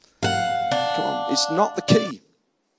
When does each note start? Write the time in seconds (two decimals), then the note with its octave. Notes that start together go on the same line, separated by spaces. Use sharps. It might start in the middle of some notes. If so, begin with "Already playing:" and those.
0.23 F5 F#5
0.71 D4
1.88 D5